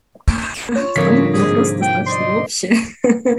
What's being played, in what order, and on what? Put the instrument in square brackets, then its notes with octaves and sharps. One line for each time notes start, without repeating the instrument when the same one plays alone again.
[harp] F4 [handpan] C#5
[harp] A2 D#6 [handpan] D3 F3 C4 [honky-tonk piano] A#3 B6 [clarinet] C#5
[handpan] G3 [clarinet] F#4
[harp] G#2 C3 [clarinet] G#4
[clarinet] G5
[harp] C5 D5 D#5 [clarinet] C6